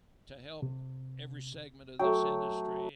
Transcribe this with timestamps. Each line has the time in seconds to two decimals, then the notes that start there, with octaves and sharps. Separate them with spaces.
0.62 C3
2.00 F#3 A3 G5